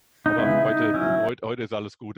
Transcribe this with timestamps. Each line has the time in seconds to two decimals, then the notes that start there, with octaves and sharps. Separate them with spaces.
0.26 D#4
0.38 C#3 G#3 B3 E4
0.66 D#4
0.94 F#3 C#4 E4